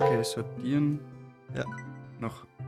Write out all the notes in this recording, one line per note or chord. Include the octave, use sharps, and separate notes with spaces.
A4 A#4 C5 F5 G5 B5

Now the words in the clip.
Okay, sortieren. Ja. Nach